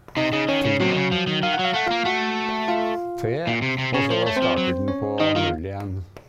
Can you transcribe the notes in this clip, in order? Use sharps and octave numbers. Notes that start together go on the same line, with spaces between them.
C3 D#4 D#5
C#3 D#4 D#5
D#3 C#4 C#5
C#3
C3 F#3 F#4
D#3
C#3
F3
D#3
D#3 F5
F#5
F#3
F5
A3 F#5
A#3 F4 F5
A3 F#4 F#5
F4 F5
A#2
C3
C3
C#3 C#4 C#5
F3 C5
A3 C#5
C4 C5
F3
F#3
C#4 C#5
D#3 D#4 D#5
D#3 F4 F5